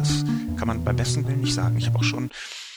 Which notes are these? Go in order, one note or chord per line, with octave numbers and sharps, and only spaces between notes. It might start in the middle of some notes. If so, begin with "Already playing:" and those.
Already playing: D3
D4
A#3
E2
E2
B2
B2
B2
D4
A#2
A#2
D4